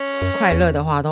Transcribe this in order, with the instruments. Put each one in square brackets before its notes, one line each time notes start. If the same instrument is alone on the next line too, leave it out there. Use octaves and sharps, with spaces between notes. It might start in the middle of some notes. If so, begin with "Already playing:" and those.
Already playing: [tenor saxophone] C#4
[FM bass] F#2
E2